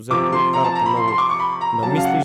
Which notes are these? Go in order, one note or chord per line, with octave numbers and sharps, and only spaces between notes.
C3 F3 D6
C6
A#5
A5
A#5
B5
C6
C6
D6
C#6
B5
A#5
C#3 F#3 A5
F5
F#5